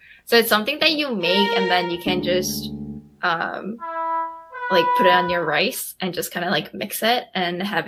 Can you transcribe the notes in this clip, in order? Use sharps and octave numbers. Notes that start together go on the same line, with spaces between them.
A#4
D2 G#3 D4
E4
B4